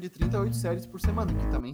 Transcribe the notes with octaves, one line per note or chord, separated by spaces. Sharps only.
A#2 A3
E2
G#1